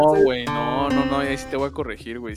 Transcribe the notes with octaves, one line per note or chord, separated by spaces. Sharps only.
D3
C4